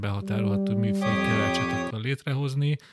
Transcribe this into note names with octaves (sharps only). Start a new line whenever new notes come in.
G3
F2 G4 C#5 D#6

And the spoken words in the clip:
behatárolható műfai kevercset akar létrehozni,